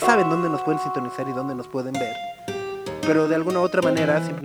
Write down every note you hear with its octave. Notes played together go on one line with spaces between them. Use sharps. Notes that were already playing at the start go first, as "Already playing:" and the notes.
F#4 C5 E5
F5
G4
D#2
D#4
D#5
C4
E3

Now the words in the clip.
saben dónde nos pueden sintonizar y dónde nos pueden ver. Pero de alguna u otra manera siempre